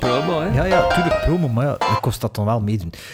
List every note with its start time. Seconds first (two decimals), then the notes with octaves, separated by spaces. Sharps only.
0.03 A#3 D#4 G4
0.71 C5 F5 A#5
0.90 B3 F5 G5
1.11 D#5
1.81 F3 C4 C5 A5 B5